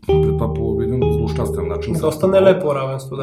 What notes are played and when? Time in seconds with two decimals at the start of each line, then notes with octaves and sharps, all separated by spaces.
0.08 D#2 D#3 G4
1.02 D#2 D#3 G#4